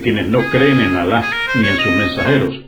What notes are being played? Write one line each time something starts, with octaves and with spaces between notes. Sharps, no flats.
G#4
G#4
A#4
C5
C#5
D#5
C#5
C5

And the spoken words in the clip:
quienes no creen en Alá ni en sus mensajeros